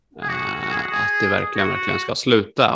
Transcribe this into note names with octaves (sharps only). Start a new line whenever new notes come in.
G#4
F#4
F#4
G#4
F#4
G#4
F#4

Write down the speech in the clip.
Eh, att det verkligen, verkligen ska sluta.